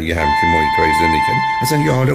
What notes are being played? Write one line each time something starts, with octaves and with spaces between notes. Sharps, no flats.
A5 C6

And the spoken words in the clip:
یه همچین محیط های زندگی کردیم اصلا یه حال